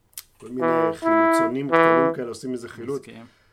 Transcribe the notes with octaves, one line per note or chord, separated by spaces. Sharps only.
E3
E4
E3